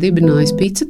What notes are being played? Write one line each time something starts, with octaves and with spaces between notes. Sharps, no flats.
E3 G#3
G#2 B3 B4
E3 G#3 B3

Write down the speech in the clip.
dibinājis Pīci